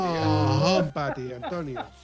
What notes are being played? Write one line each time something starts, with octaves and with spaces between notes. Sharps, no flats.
G#2
F#3